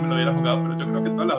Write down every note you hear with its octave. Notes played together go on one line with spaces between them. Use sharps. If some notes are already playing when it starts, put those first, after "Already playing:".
Already playing: E3
A3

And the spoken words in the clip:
me lo hubiera jugado, pero yo creo que todas las